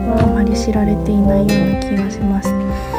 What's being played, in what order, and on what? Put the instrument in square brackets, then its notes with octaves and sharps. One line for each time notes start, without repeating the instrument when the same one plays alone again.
[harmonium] A3 [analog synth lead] A#3
[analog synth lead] E3
[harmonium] F#3
[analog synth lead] D3 [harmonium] G3
[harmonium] E3
E3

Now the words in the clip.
あまり知られていないような気がします